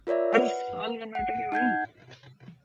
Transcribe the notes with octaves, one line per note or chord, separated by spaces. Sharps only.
F4 A#4 C#5 D5 E5
B4 F#5
F#5
D#4 F#5 G6 G#6